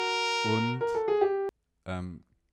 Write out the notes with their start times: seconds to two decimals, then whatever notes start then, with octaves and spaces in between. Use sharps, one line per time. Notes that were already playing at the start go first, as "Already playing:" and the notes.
Already playing: F#4 A#4
0.81 A#4
0.95 A4
1.08 G#4
1.21 G4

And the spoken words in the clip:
und ähm,